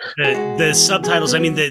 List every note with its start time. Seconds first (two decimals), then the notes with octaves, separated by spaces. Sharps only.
0.24 G#4
0.34 G#3 F#4
0.69 E2
1.03 F#3 G#4
1.26 B3
1.38 F#3